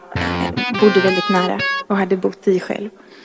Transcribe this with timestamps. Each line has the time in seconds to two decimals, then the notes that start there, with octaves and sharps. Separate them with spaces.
0.16 F2
0.58 B3
0.75 G4 C5
1.09 G#4
1.60 C#5